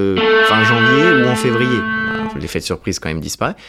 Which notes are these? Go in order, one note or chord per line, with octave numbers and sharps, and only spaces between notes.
A3 A4